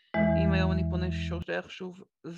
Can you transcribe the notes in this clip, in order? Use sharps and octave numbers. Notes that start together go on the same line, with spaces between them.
E2 E3 G#3